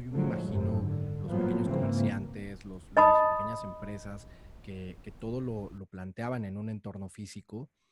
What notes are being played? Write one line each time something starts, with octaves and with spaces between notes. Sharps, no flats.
A2 D3 F3 F#3 G#3
G#1 F#2 C3
D3
A2 F3 F#3 A#3 B3
G#2 C#3 E3 A#3 C4
D#5 A5 B5 D#6